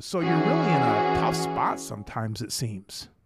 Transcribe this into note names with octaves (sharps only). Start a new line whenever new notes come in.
E3 C#4 F#4 G#4